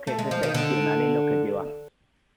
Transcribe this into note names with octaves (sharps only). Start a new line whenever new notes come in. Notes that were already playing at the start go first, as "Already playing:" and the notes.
A3
G#3
F3
D#3
D3